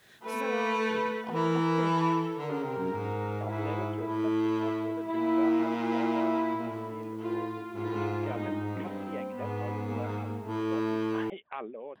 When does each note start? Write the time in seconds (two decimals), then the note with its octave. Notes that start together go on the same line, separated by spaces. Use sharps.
0.22 A3 B4
1.30 E3 A#4
1.83 A4
2.37 D3 A#4
2.50 C#3
2.64 C3
2.77 F#2
2.91 G#2
3.44 G#2 E4
3.98 A2 E4
4.51 E4
5.05 A#2 E4
5.60 E4
6.55 A#2
6.67 A2
7.21 F4
7.74 G#2 F4
7.83 A2
7.93 G#2
8.27 A2 D#4
8.36 G#2
8.44 G2
8.52 G#2
8.76 F#2
8.82 G2 C4
9.35 G#2 B3
9.89 A#3
10.42 A2 A3